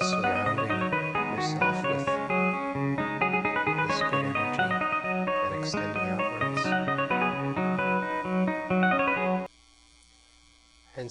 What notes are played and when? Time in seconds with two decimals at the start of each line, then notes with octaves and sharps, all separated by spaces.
0.01 F#3 D#5
0.13 D#5
0.24 B3 F#5
0.26 D#4
0.36 D#5
0.46 C#3 D#5
0.58 C#5
0.70 F#3 D#4 D#5
0.81 C#5
0.92 D#3 B4
1.15 G#3 B3 D#4 G#4
1.38 D#3 F#4
1.61 F#3 D#4 B4
1.84 C#3 C#5
2.07 G#3 C#4 C#5
2.30 F#3 G#4
2.53 C#4
2.75 C#3
2.98 G#3 D#4
3.21 F#3 G#4
3.33 G#4
3.45 D#4 G#4
3.56 B4
3.67 D#3 G#4
3.78 B4
3.90 G#3 C#4 C#5
4.01 D#5
4.12 C#3 C#5
4.35 B3 D#4 D#5
4.59 F#3 F#5
4.71 D#5
4.81 D#4 D#5
4.92 D#5
5.04 F#3 D#5
5.27 D#4 C#5
5.50 D#3
5.74 G#3 D#4
5.96 F#3 D#5
6.19 D#4 C#5
6.41 C#3 D#5
6.57 D#5
6.64 F#3 D#4
6.72 F#5
6.87 C#3 D#5
6.98 C#5
7.10 F#3 B3 D#4 B4
7.22 G#4
7.33 C#3
7.57 F#3 D#4
7.78 F#3 B4
8.02 D#4
8.25 F#3
8.48 D#4
8.70 F#3
8.83 F#5
8.91 C#4 D#5
8.99 C#5
9.07 B4
9.16 F#3 G#4